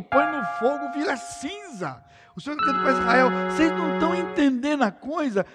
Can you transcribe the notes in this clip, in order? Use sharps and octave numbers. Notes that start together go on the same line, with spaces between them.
F5 G#5 D6
F#3 G#4 E6 F#6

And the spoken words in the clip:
põe no fogo, vira cinza. O Senhor está dizendo para Israel: vocês não estão entendendo a coisa.